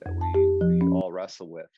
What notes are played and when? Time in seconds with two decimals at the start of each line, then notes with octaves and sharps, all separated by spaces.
0.06 F2
0.21 A5
0.34 G4
0.61 F3
0.81 C#4